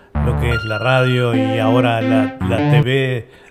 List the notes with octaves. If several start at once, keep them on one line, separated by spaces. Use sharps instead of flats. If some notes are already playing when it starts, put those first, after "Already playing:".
D2
F6
C4
C4
F#2
D3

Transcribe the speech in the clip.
lo que es la radio y ahora la, la TV,